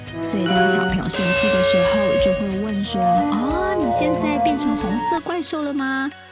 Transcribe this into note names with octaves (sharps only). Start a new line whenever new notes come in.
E3
F#3 G4 F5 F#6
C#5 C6
A#3
D4
G#3
A#2
F3
A3
A#3
D2
D4
D3
A#5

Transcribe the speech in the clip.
所以当小朋友生气的时候，就会问说：“哦，你现在变成红色怪兽了吗？”